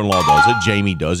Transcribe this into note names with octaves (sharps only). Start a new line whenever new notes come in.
D6
A#5
G#5
F6